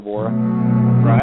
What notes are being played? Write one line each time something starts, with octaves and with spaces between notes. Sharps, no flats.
B2 F#3 A3